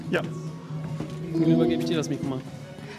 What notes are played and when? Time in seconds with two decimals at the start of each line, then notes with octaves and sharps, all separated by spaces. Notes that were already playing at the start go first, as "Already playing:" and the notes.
1.24 E3
1.35 E4
1.45 B3
1.56 F4
1.67 E4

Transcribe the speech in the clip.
Ja. Dann übergebe ich dir das Mikro mal.